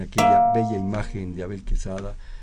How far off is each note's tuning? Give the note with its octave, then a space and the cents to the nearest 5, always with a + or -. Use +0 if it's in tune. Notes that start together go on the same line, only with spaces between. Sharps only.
A#3 +15 E5 +15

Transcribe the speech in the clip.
aquella bella imagen de Abel Quesada